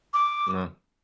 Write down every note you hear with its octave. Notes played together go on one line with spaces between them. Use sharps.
D6